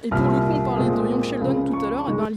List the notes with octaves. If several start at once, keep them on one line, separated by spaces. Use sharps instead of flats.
C2 A#2 F3 F6
A#2 G#3 C4 D#6
C#2 C#3 F3
C#6
D#3 G#3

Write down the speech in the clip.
Et pour le coup, on parlait de Young Sheldon tout à l'heure, et ben elle